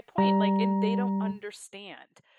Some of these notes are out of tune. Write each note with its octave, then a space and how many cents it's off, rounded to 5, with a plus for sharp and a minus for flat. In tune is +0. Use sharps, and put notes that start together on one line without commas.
G3 +0 A#5 +15